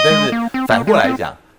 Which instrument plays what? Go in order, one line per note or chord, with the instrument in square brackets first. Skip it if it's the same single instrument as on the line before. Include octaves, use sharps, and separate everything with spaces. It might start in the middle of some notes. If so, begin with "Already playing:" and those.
Already playing: [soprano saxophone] D#5
[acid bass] G#3
A#3
C4
A#3
G#3
C4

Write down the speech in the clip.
但是反过来讲，